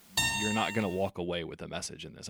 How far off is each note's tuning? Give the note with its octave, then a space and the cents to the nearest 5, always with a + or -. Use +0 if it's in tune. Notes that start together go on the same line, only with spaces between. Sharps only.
A#5 -35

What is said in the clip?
you're not going to walk away with a message in this.